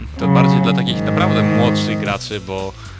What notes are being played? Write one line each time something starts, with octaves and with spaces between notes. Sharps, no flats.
C#3 F#3
G#2 D#3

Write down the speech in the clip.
to bardziej dla takich naprawdę młodszych graczy, bo